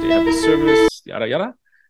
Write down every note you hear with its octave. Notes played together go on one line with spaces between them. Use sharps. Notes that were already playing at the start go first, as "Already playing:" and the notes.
Already playing: E4
E5
A#4
E4 A4
A4